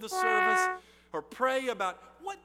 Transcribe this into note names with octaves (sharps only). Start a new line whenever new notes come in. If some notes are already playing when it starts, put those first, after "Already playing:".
F#4